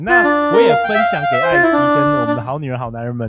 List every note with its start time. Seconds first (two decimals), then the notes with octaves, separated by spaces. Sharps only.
0.09 F4
0.24 D4
0.53 A#4
0.69 F5
0.84 G5
0.94 E5
0.98 F5
1.13 G5
1.23 F5
1.32 E5
1.42 C5
1.53 F4
1.63 E4
1.73 D4
2.27 D4